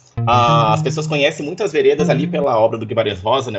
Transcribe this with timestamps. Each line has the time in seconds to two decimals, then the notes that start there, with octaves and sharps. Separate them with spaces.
0.17 A#2
0.33 A2
0.48 D#3
0.57 D3
0.68 D#3
1.99 F3
2.09 D#3
2.19 F3